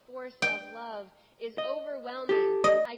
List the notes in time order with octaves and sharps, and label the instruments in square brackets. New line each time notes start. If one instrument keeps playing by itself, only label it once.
[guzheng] G5
[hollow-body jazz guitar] D#5
G4 A4
[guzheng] D#5